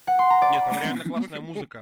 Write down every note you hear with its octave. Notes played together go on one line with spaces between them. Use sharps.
F#5
C6
A#5
D5
B5